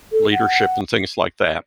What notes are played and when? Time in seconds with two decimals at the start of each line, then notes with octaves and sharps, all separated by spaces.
0.13 A4
0.32 F#5